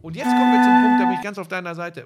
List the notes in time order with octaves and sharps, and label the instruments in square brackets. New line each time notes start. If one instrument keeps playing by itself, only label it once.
[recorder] B3 [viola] A5